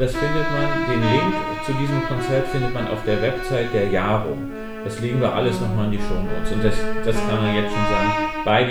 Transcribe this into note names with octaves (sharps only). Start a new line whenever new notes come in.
E4
D#4
D#4
E4
F#4
F#4
E4
F#4
F#4
F#4
C#4
A3
A3
F#3
G#3
A3
G#3
G#3
D#4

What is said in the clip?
das findet man, den Link zu diesem Konzert findet man auf der Website der Jaro. Das legen wir alles nochmal in die Show Notes und das, das kann man jetzt schon sagen. Beide